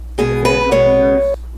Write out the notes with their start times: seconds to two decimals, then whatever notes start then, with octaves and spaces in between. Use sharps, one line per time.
0.18 B2 G#3 B3 G#4
0.45 B4
0.71 B2 G#3 B3 C#5